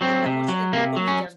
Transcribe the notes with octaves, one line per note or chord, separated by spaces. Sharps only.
F#3 C4
C3
F#3
C3 A#3
F#3
C#4